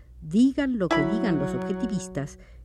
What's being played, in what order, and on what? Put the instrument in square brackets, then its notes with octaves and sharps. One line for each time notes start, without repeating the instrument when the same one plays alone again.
[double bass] F#3 [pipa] E4 B5